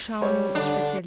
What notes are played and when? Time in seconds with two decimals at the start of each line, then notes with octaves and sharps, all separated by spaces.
0.21 G3 C#5
0.55 D3 D4